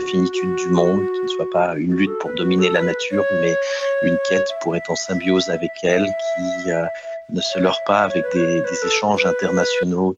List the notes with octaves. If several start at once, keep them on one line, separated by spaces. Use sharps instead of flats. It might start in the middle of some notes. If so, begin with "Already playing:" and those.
Already playing: F#4
F#4
F#4
A4
B4
F#4
A4
B4
C#5
C#5
E5
E5
E5
C#5
E5
E5
C#5
B4
C#5
B4
A4
B4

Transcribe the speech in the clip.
finitude du monde, qui ne soit pas une lutte pour dominer la nature, mais une quête pour être en symbiose avec elle, qui euh, ne se leurre pas avec des, échanges internationaux